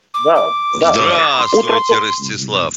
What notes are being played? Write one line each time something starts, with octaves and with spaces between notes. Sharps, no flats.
D6
D6
B5
C6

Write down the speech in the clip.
Да, да. Здравствуйте, Утро- Ростислав.